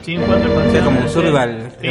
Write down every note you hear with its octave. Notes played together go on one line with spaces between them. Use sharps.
G1 E2 A#3 D5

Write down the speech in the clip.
Sims 4 expansión. O sea, como un survival, Sí.